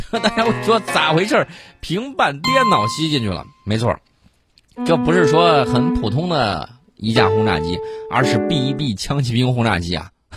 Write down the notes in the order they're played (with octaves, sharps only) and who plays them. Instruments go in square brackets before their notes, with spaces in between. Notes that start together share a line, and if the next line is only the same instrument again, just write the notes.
[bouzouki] A#3
B2 G#3
F3 C#4 A5
[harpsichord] C6
[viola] B3
A4
B3
[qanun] A4
[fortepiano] G#3 D4 F#4